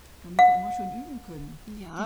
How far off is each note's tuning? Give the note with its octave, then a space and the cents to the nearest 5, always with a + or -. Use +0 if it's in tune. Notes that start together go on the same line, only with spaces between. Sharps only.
F#5 -35